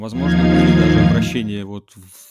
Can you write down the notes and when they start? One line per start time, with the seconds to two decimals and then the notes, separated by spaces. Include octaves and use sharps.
0.11 D#2 F3 D#4 F5 G#6